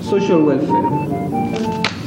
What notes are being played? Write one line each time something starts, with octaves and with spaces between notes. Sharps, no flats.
A#2 A5
F3
F4
G2 A#5
A#5
D3 A5
G2 F5
A#2 G5
A3
A5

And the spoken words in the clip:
social welfare.